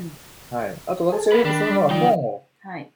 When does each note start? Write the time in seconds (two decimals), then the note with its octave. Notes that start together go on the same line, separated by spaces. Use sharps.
1.12 G#4 A4
1.32 A#3 B4 B5
1.45 D#3 D4
1.69 G3
1.90 D#3 F3 G3 D#4 G5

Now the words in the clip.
うんはい。あと私がよくするのは本を、はい。